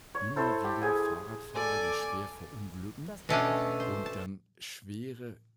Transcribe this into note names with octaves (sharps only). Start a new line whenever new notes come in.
C#5
E4 A4 C5
G4
G#4 G#5
A4 D5 G#5 D6
B2 A3 C#4 D4
C5
A5